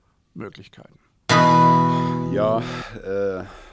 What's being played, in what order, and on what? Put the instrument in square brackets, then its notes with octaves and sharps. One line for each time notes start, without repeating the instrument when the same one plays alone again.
[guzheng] B2 E3 B4 B5